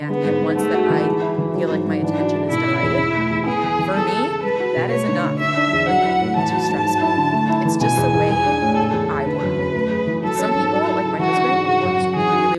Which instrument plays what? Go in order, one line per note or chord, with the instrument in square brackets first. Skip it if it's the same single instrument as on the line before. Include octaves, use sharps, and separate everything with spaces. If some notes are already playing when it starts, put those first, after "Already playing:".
Already playing: [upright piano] D3
[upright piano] G#3 [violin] B3
[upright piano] G#2
G#2
[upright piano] G#3 [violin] A3
[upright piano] F#4
E3
G#3
E4
E3
F#3
G#2
G#2
[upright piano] E3 [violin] D4
[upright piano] F#4
G#2
[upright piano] B2 [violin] E4
[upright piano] C#4
E2
B2
A3
E2
[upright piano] B3 [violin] G#4
[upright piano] E3
E3
[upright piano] G#3 [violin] A4
[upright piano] G#4
C#3
[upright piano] G#3 [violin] B4
[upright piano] F#4
B2
[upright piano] A3 [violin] C#5
[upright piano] D3
D3
[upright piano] D3 [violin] E5
[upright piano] D4
E2
[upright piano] F#3 [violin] F#5
[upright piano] E4
A2
[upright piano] E3 [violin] A5
[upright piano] F#4
G#2
F#3
E4
D3
A3
E4
E3
[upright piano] B2 [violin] G#5
[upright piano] E2
E2
[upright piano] G#3 [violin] G#5
[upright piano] D4
A2
[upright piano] C#3 [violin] A4
[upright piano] E2
E2
[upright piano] D3 [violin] B4
[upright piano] F#2
F#2
A3
G#4
E3
[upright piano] F#3 [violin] A4
[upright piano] C#4
G#2
F#3
E4
C#3
[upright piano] E3 [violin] F#4
[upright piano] D4
G#2
[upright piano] C#3 [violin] F#4
[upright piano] F#2
F#2
[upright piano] E3 [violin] G#4
[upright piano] F#4